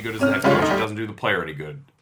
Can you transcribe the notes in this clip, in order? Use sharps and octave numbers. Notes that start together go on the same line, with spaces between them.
C3 C#4 F6
C#3 G3 G#3 C#4 F4
D2 D#4
G3